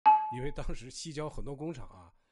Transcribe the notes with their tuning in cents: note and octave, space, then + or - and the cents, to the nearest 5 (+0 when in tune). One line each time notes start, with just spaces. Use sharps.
A5 -40